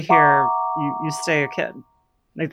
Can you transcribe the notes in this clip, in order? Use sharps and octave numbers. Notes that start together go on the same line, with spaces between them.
E5 F#5 A#5 C#6 D6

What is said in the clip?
here, you you stay a kid. Like